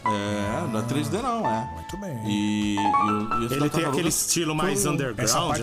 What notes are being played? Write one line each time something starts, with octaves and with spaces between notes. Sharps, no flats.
B5
A5
A5
G#5
C#6
D6
E6
E6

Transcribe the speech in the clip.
É, não é 3D, não, é. Muito bem. E, e, o- e esse Ele tem Tartaruga- aquele estilo mais um- underground, Essa parte